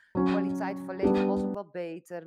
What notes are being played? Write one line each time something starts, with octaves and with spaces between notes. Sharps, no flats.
F#3 C#4 F#4
G3 B3 D4 G4